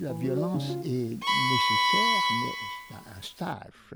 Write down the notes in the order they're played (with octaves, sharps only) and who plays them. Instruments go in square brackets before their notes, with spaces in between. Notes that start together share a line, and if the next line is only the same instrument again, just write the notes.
[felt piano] E3
F#3
D5
C#3
F4
[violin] B5 C#6